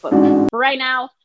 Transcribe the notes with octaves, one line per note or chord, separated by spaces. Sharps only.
A1 G#2 G#3 D4 F#4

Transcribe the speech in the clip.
But for right now,